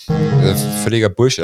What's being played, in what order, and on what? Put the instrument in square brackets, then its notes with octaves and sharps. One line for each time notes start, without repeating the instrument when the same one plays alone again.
[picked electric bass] G#2 [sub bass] D#3
[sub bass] C#3